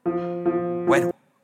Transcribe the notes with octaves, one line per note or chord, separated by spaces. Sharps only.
F3
F3
F3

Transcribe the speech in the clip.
Bueno,